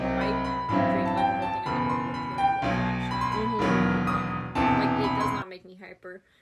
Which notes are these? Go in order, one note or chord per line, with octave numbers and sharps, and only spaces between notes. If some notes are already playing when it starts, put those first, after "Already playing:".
Already playing: C2 C3 F#3 C4 D#4
B5
B5
A1 G2 F#3 C4 E4 B5
A5
G5
A5
F#1 E2 B2 B5
C6
B5
G5
B1 B2 F#3
B5
C6
B5
E1 D#2 D#3 F#3 B3
D#6
E1 E2 C3 A5
B5
C6